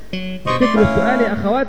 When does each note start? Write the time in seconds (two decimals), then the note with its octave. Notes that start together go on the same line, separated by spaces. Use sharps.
0.13 F#3
0.47 G2 B2 C5 D#5 C#6
0.61 A3 D5 C6
0.76 C#4 E4 F5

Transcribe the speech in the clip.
وافتكروا السؤال يا أخوات